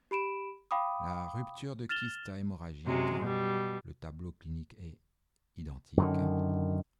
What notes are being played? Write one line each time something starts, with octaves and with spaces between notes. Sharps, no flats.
G4 B5 D7 E7
F5 G5 B5 D6 D#6
F6 A6 E7 F7 G7
F#2 C3 F#3 G#3
B2 G3
F#2 D3 D#3